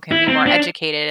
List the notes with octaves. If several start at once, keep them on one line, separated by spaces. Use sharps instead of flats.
E4
C4
D4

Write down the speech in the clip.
can be more educated